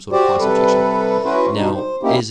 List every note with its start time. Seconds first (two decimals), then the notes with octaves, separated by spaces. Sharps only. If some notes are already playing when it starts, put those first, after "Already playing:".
0.12 F#4 G4 C5 D5
0.39 C3 G3 A4 B4
1.25 C#4 E4 F#4 B4 C5
1.56 B2 G3 D4 D#4
1.75 C5
2.03 A#3 C#4 D#4 E4 G4